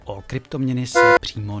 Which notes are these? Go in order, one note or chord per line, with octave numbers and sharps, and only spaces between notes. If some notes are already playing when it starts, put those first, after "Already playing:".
F4 B4 F5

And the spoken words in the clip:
o kryptoměny se přímo